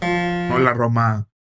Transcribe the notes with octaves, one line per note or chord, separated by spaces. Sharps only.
F3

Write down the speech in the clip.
no la Roma